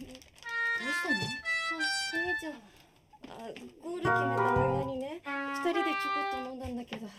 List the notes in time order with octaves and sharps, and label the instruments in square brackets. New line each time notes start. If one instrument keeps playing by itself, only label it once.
[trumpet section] A#4
F4
A5
E5
G5
A5
[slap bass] A#2 [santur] F#4 A#4 F5
[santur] G4 A#4 B4
[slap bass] F1 G#2 [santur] B4
[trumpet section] C#4
G4